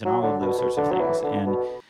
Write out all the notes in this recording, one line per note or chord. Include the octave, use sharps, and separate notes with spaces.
F#3
D3
B2
B2
D3
F#3
E3
D3
B2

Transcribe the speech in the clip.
and all of those sorts of things. And